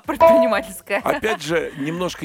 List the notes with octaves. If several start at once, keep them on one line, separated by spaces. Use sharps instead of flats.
E5 B5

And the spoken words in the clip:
предпринимательская. Опять же, немножко